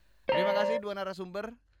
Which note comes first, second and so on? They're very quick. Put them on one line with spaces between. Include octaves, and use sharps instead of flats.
C5 A#5 D5